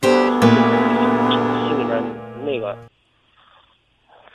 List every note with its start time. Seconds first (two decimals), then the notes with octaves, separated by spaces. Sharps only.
0.03 D2 G2 D3 B3 D4 G4 C5
0.42 A#2 A3 B4 E5